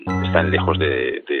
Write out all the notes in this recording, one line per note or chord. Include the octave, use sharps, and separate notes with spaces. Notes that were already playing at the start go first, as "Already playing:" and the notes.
F#2 A#4 E6 B6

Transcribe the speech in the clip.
están lejos de,